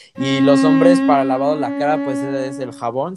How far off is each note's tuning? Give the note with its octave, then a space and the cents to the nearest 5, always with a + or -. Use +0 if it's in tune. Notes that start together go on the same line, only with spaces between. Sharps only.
C#4 -40
C#4 +25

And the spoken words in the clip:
Y los hombres para lavado de la cara, pues es el jabón,